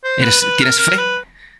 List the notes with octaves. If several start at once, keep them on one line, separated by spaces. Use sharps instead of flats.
C5
B4
B4
A#4
A#4
B4